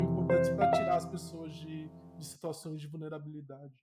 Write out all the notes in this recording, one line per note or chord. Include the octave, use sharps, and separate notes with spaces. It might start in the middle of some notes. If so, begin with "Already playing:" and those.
Already playing: F2 C3 E3
C5
F5
E5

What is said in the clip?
importantes para tirar as pessoas de, de situações de vulnerabilidade.